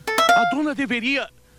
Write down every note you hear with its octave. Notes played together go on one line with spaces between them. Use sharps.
A4
E5
F5